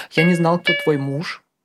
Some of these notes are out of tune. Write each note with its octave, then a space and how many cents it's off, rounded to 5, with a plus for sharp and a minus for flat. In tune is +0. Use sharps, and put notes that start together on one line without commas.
C#5 -10
D5 -45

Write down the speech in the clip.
Я не знал, кто твой муж.